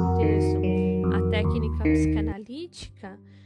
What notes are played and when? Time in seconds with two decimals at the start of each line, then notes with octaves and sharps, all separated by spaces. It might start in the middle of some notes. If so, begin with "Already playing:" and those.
Already playing: F2 F#4 A#4
0.23 D#3
0.63 F#3
1.04 F2
1.44 D#2
1.85 D#3